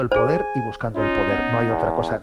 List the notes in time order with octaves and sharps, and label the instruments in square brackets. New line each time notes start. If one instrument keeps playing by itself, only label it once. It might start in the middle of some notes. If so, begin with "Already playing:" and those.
[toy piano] G#4 C5 [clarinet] G#5
[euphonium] C#4 [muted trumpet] D#4 [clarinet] F4
[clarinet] B3
[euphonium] E2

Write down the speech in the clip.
el poder y buscando el poder. No hay otra cosa.